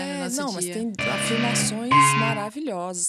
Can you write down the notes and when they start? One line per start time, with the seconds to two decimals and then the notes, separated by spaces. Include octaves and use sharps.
0.99 C#2 D5
1.92 C#3 C6